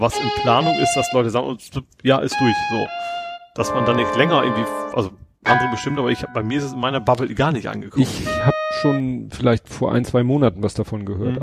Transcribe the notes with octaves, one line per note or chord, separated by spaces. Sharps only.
G#4
F5
G#5
F5
G#3 A3 D4 C5 D5
F#5 B5 G6 G#6 C#7
D#5